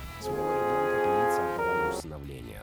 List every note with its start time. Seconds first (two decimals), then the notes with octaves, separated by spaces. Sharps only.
0.22 F2 F3 G#4
1.56 F2 C#3 F#3 A#4